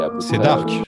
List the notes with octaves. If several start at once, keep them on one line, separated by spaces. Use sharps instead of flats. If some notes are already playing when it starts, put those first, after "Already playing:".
Already playing: A#3 D6
E3
A3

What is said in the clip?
à peu près dark.